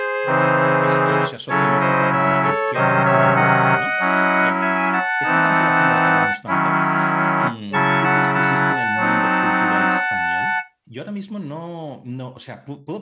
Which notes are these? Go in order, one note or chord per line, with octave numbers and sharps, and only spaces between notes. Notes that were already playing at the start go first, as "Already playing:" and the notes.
Already playing: G#4 C5
C#3 E3 C4 D#4
C#3 F#3 C#4 E4 A4 C#5
C5 D#5
C#5 E5
A4 C#5
C3 D#3 F#3 C#4 C5 D#5
C#5 E5
D#5 F#5
F#3 C#4 E4
E5 G#5
F#5 A5
E3 C4 D#4
D#3 F#3 C#4 E4
C#3 F#3 C#4 E4 A5 C#6
F#5 A5
F#5 A5
F#3 C4 D#4